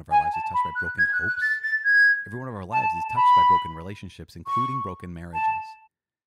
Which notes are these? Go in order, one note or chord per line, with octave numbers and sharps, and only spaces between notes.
G#5
A5
B5
F#6
G#6
F#6
F#6
A6
A6
G#6
A5
A5
A5
B5
C#6
A5